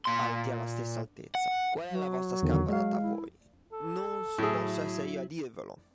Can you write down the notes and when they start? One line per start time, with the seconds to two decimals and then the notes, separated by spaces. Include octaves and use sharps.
0.05 A#2 C6
1.35 F#5
1.91 F#3
2.43 E2 D3 D#3
2.69 G#3 F5
3.02 E4
3.73 A4
4.38 A2 F#3 E4 G#4